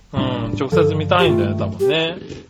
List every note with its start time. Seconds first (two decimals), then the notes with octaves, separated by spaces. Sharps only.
0.16 A2 G3 A#3 D4
0.72 G2 D3 F3 A4
1.19 G4
1.26 G2 D#3 A3 F4
1.80 G4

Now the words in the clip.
うん、直接見たいんだよね、多分ね。